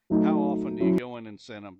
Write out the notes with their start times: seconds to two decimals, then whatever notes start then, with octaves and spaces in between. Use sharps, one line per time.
0.10 F#3 A3 D#4
0.80 F#3 C#4 E4